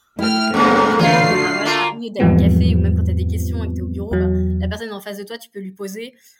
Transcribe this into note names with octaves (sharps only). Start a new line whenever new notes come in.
A3 E4 G5 F6
F#2 A#2 C#3 A3 B3 C4 A#4
D3 E3 A3 F4 C#5 F5 C7
F#4
A#3 F4
E2 G#2 F3 G3 B3 C4
E2 F#3